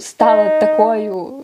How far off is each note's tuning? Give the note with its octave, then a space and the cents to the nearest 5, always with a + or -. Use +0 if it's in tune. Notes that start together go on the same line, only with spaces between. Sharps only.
D#4 +0